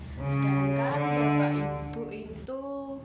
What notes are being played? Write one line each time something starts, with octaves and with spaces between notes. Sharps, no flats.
C#3
D3